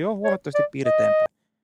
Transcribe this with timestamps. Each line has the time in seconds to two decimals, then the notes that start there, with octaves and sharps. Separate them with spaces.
0.24 C#5
0.55 D5
0.85 D#5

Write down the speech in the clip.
jo huomattavasti piirteempää.